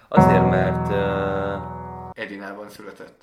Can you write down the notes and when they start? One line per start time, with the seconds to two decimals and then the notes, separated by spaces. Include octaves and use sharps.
0.17 E2 B2 F#3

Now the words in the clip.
Azért, mert... Uh, Edinában született.